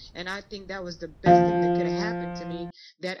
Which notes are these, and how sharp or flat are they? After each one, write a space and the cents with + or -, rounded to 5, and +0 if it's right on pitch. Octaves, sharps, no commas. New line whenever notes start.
F3 +0